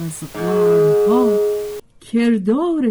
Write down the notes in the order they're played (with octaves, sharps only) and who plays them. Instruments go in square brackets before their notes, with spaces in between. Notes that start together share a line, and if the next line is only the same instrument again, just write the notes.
[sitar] G#2